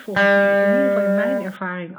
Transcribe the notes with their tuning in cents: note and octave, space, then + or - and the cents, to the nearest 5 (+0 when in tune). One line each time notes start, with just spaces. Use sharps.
G3 +30